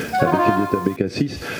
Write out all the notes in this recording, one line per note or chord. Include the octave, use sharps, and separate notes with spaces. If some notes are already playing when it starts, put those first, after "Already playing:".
F#5
C#5
F4
D#4
F4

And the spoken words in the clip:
avec Elietta Bécassis,